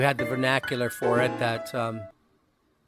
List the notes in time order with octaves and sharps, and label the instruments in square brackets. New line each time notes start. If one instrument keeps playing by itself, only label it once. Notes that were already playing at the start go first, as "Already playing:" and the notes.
[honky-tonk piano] D#3 D5 A6 C7
F#6 G#6
F#4 G4 A4 C5 F#5
A#2 D#3 C4 E4 G#5
E5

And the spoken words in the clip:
had the vernacular for it. That um,